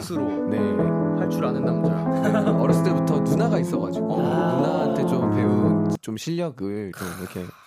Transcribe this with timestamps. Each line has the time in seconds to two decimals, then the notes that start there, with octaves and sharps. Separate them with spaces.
0.16 D4
0.37 B3
0.58 G#3
0.79 E3
1.00 D4
1.21 B3
1.42 G#3
1.63 E3
1.84 E3
2.06 C4
2.27 G#3
2.48 E3
2.69 E3
2.90 C4
3.11 G#3
3.32 E3
3.53 F3
3.74 C#4
3.96 A3
4.16 F3
4.38 F3
4.59 C#4
4.80 A3
5.01 F3
5.22 G#2
5.43 G#3
5.63 E3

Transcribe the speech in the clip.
스스로. 네. 할 줄 아는 남자. 네, 어렸을 때부터 누나가 있어가지고, 누나한테 좀 배운 좀 실력을 좀 이렇게